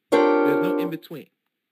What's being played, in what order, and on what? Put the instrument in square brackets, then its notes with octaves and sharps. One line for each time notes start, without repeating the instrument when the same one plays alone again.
[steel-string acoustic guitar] C4 D4 F4 G4 A#4 C#5